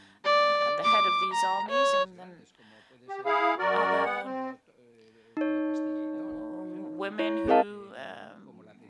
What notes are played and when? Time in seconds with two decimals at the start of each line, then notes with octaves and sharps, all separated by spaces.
0.25 D5
0.84 D6
1.34 A#5
1.70 C#5
3.08 G4
3.25 E4 G#4 F5
3.59 F#2 F#4 A#4 D5
4.05 B3 F#5
4.24 C4
5.37 D#4 C#5
7.19 E4 C#5
7.48 C4 G#4 A#4 D#5 F5 A5